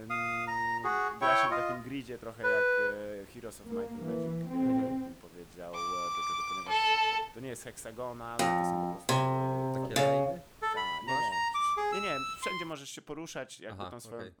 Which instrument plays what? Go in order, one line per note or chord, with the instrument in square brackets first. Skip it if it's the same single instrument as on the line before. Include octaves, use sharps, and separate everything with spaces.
[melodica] F5 D#6
A#5
F#4 G#4
E4 C#5 G5 C#6
F4 D#5
[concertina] B4
[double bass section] A#3
E3
C4
[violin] D6
A4
[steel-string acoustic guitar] F2
C3
C#3
[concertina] A4
B5
A#5
A#5
D6
G#4
E6
C6